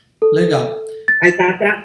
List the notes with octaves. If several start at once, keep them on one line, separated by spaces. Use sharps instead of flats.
A4
A6